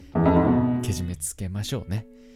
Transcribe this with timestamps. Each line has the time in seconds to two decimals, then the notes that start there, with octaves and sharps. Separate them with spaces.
0.15 E2
0.25 F2
0.36 G#2
0.46 B2